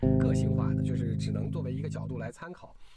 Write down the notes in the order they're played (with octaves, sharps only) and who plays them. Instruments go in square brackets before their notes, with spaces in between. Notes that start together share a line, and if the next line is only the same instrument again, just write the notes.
[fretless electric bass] G#1 C3